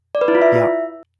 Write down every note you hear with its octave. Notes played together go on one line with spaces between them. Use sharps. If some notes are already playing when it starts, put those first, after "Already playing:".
D5
B4
E4
F4
E5